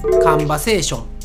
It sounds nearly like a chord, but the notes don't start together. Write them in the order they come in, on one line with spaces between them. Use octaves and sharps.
A4 F#4 E5 A#4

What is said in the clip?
カンバセーション、